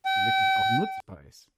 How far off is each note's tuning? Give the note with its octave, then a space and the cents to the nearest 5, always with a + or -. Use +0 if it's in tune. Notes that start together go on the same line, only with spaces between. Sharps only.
G5 -35